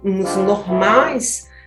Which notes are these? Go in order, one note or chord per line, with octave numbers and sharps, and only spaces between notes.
D3 F3 G3 G#3 D4
F2 B2 E3 A3 B3 E4